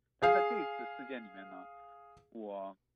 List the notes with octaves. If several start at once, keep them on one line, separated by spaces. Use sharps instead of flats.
G#4 F5